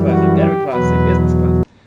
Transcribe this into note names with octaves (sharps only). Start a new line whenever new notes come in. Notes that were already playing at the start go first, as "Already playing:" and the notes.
Already playing: F#2 E3 G3
F#4
G4
E2 B2 F#3 B4